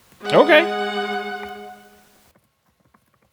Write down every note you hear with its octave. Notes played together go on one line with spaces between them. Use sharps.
G#3 F#5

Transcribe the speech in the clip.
Okay.